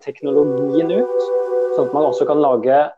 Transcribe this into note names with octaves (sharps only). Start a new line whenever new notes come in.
F#4 G4 B4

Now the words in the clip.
teknologien ut, sånn at man også kan lage